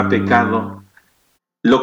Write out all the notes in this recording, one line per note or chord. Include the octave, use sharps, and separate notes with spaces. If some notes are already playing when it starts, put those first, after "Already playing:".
Already playing: G2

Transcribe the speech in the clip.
ha pecado, lo